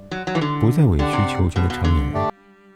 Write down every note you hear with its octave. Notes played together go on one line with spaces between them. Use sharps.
F#3
F#3
E3
D3
D3 G4 D5 F#5
C3
B2
B2
D3
A3 D4 G4 D5